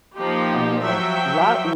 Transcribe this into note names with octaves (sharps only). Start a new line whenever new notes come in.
F3 A#3 D#4 G4
F3 F#3 E5 G5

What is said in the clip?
É, lá, o